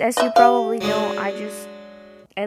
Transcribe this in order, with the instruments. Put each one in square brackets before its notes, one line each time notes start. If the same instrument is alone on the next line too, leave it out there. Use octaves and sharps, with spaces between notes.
[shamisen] D#5 E5
[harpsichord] G4 [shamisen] F5
[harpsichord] F#3 G#3 D4